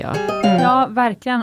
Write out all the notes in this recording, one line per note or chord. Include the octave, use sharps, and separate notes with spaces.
G3 G#4
D#5
C#3 F5
G5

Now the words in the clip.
jag. Mm. Ja, verkligen.